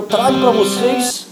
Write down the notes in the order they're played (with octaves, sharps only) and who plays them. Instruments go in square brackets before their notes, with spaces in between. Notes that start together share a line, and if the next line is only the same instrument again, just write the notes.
[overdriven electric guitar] G3
[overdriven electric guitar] G3 [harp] C4
[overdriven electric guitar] G3
B3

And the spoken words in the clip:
trago para vocês